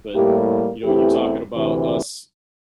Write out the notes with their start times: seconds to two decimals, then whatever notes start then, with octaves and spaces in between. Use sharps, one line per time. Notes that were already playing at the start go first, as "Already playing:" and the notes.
0.14 A2 G3 A#3 E4 G4
0.84 E2 E3 A3 C4 E4 G4
1.54 D2 C3 E3